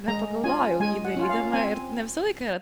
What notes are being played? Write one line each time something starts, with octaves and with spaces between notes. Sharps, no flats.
G#3 A#5
C#4 F4 G#5
G#3 G#5
F#5
C#4 F4
F5
C4 G#5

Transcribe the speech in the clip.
nepagalvojau jį darydama ir ne visą laiką yra